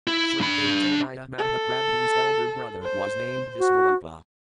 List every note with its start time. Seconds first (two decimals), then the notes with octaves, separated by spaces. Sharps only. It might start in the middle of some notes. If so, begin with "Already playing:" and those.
0.07 E4
0.41 D4 B5
1.38 A4
2.83 C5
3.59 F#4